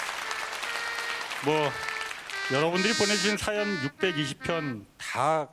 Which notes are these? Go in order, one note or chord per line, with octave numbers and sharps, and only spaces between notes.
A4
A#4
A4
G4
D#4
D4
D#4
C4